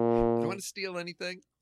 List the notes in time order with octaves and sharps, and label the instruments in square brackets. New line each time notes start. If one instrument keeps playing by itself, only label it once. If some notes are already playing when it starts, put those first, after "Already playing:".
Already playing: [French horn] A#2